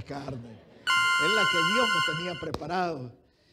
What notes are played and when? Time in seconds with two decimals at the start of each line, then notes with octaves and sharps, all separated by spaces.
0.87 C6 F6 F#6